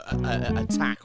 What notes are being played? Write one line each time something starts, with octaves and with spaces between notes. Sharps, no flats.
B1 B2
G1 F2 A3
G#3 D4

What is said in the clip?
uh, attack